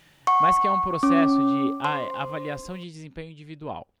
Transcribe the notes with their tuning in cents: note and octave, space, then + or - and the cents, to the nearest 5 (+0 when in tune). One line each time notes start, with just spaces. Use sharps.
F#5 +0 C#6 -15
C#4 +0 D6 +0
C5 +0 C6 +0